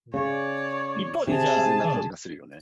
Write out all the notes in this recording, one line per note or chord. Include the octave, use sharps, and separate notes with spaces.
C#3 C#5 D5
C3 G#4 A5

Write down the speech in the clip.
うん一方でじゃあ自然な感じがするよね。